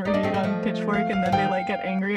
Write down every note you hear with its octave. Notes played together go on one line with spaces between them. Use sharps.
D#4 D5
A#3 D4 D#5
A3 C4
G3 A#3
F3 A3
F5
F5
F3
D#3 G3 G5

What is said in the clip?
reviewed on Pitchfork and then they like get angry